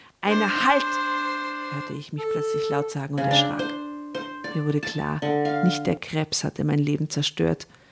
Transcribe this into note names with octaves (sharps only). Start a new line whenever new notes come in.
D4 C5
A4
C#3
D4
C5
C5
D5
A5
D3
F5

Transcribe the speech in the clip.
eine Halt, hörte ich mich plötzlich laut sagen und erschrak. Mir wurde klar, nicht der Krebs hatte mein Leben zerstört,